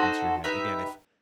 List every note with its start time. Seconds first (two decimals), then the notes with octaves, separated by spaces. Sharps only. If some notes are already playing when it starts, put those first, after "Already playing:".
Already playing: D#4 F#4 A4 C5
0.44 D#4 G4 B4 E5